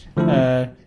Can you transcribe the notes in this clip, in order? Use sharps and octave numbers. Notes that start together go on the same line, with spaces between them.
D3 F3 A3 E4 A4